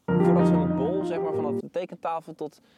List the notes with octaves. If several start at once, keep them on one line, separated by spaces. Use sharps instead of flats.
F2 D3 F3 A#4
G4
F4
D#4
D#4
D#4
D#4
F4
G4
A#2 G3 A#4